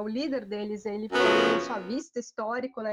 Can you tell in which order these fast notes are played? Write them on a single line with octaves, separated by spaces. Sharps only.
F#2 B3 F#3 F3 C#3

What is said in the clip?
O líder deles, ele foi um chavista histórico, né?